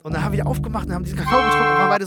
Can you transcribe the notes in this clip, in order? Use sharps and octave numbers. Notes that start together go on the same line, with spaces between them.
G1 C#2
D3 G5 C6 C#6 E6